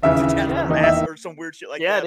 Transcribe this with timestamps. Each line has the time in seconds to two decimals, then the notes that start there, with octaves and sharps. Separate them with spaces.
0.03 D#2 C#3 E3 E5
0.67 E2 D#3 A#3 D#4
0.83 E5